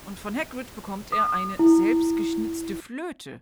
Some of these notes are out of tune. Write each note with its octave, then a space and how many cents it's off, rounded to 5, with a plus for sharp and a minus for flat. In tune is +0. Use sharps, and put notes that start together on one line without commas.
D#6 -35
E4 +5